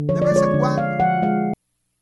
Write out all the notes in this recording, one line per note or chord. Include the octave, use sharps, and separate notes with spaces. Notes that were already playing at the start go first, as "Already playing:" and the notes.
Already playing: D3
F3 C#5
D5
G#3 C#5
D3
D3 F5
F3 F#5
G#3 F5